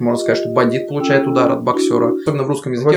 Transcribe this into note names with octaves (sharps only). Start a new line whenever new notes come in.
F4 G4 D#5
C#4 F4 A4 G5 E6
D4 E4 F#4
G4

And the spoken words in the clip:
Можно сказать, что бандит получает удар от боксера. Особенно в русском языке.